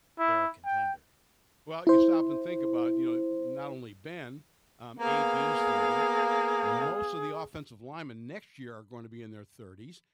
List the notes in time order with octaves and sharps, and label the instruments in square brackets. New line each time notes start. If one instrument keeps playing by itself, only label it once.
[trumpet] E4
G5
[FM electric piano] E4 C5
[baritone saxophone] A#3 [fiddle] B3 F5 [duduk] G#4